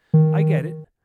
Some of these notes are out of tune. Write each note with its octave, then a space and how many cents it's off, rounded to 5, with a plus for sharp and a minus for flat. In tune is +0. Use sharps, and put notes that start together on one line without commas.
D#3 +10